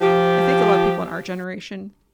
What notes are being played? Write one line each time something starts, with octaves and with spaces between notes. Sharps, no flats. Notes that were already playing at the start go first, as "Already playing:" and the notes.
F3 G4